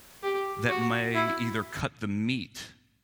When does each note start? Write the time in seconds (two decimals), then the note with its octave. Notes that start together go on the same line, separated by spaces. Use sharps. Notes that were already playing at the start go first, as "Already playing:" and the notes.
0.23 G4
0.69 F#4
1.15 E4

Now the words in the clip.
that may either cut the meat